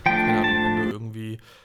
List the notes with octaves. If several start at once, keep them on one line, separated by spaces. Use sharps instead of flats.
F3 A3 D4 G5
A5